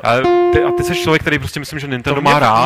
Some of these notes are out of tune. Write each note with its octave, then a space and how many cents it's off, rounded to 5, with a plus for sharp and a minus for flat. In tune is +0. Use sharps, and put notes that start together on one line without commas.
F4 +15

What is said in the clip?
A ty, a ty jsi člověk, který prostě myslím, že Nintendo to má mě, rád.